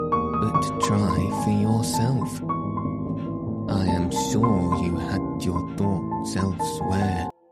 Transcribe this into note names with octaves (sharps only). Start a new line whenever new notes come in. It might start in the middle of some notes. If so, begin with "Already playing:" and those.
Already playing: E1 D#3 D#6
D#2 C#6
E1 D#6
G#1 C#6
D#3
C6
G#2
C6
G#1
A5
E1 G#5
D#3
G#5
E2
A5
E1
G#1 C6
E3
C#6
G#2
C6
G#1
A1
E3
A2
A1
C2 A5
D#3
A5
C3
C6
C2
D#2 C6
E3
C#3
D#2
A1 C6
E3
A5
A2
A5
A1
E1 C6
D#3 A5
D#2 G#5
E1 F#5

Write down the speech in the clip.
but try for yourself. I am sure you had your thoughts elsewhere